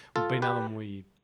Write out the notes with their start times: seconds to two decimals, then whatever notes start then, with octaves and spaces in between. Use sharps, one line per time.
0.16 F4 A4
0.42 G4 B4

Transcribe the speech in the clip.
un peinado muy,